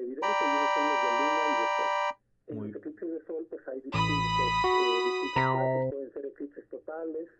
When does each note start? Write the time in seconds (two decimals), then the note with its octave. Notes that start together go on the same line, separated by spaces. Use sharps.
0.22 D5 G5 A#5 B5
3.94 A1 B5 D#6
4.64 F#4
5.36 C3 A#5 B6